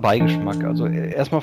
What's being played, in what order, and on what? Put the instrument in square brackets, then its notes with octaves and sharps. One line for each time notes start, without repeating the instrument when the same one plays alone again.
[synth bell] E3 D4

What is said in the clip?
Beigeschmack. Also äh, erstmal